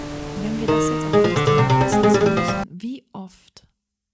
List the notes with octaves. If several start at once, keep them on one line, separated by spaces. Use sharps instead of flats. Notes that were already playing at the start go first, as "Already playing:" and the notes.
Already playing: D3
D#3
G#3
F3
D3
D3
C3
C3
G3
G#3
G#3
G3
G#3
G3
F3
G3